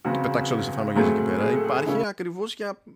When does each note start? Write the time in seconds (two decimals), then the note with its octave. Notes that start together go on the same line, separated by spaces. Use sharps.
0.05 E2 C#3 F#3 C4 F#4
0.95 A2 F#3 A3 C4 G#4
1.40 G#4
1.53 A4
1.65 G#4
1.86 C#3 E3 G#3 C#4 E4